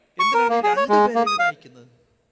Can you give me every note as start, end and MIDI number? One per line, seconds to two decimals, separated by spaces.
0.20 0.33 85
0.34 0.48 70
0.49 0.60 58
0.63 0.73 68
0.77 0.84 73
0.89 1.06 56
1.15 1.23 58
1.27 1.36 87
1.39 1.50 77